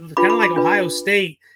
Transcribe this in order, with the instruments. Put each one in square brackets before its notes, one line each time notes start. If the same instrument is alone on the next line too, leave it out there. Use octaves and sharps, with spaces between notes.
[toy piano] D4 F4 B4 B5 D6
B5 D6
B5 D6
D4 F4 B4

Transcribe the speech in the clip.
kind of like Ohio State,